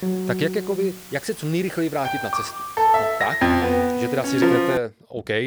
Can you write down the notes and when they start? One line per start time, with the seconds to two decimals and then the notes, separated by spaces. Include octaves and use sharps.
0.02 F#3
2.05 G5
2.33 D6
2.77 A4
2.94 E5
3.21 A#6
3.41 F2
3.62 B3
4.24 C#4
4.42 F3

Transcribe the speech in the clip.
Tak jak, jakoby, jak se co nejrychleji vrátit na cestu? No tak, že teda si řeknete, OK,